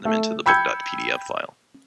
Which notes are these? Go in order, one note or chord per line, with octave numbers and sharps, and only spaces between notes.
A3
G5 B5 E6 G6 G#6 C#7